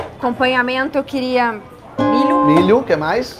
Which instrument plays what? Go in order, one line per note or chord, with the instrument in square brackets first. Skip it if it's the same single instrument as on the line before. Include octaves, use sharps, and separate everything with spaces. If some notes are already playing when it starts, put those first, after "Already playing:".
[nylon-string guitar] D4 G#5 [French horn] C5